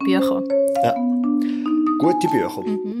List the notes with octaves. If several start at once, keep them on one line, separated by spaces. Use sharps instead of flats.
C#4
C5
C#5
F5
B3
D4
D#4
D#6
G#5
A5
F#4